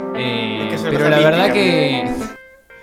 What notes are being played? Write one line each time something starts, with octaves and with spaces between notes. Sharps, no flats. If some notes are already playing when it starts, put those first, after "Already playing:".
Already playing: F2 C3 G3
A3
A2 G3
C2 C3 E3 B3
C4
B3
A3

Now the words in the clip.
Eh, Es que pero la verdad mítica, que.